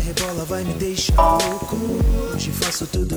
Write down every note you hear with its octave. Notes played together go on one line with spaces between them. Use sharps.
C#5 E5 G#5 B5 D6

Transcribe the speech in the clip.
rebola, vai me deixa louco. Hoje faço tudo